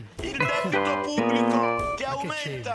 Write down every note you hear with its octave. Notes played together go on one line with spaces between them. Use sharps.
B4 C5 E5
G2 G4 B4 C6
A#2 A#3 B3 G#4
D5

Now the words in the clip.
Il debito pubblico che aumenta?